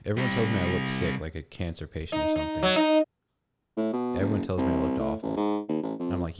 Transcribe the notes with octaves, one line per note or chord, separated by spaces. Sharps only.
C3 G3
D#4
D#4
F#3
D#4
A2
B2
F#1
C2
A2
A1
G#2
D#2
A1
F2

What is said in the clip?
Everyone tells me I looked sick like a cancer patient or something. Everyone tells me I looked awful. And I'm like,